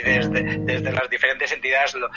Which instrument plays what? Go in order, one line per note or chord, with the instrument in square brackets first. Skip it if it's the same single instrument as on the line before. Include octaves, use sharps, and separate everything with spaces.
[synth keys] A#1 G#2 D#3